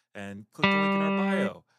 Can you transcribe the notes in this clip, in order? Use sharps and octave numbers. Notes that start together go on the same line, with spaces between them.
G3